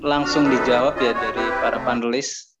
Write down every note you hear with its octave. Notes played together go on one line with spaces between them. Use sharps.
F2 D4 F#4 F6
F#2 A2 E3 D#4 A4 B4
C#4 F4 D#5
G3 F#4 C#5
C4 E4 G4 B4
C3 A3 C4